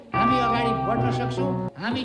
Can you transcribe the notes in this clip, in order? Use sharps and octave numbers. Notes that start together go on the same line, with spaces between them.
C2 G4
C3
B2
F#3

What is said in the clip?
हामी अगाडि बढ्न सक्छौँ हामी